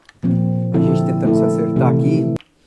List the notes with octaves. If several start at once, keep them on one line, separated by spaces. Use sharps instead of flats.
A#2 F3 C4
D3 F3 C4 E4 A4
A3 E4 A4
C3 E3 A3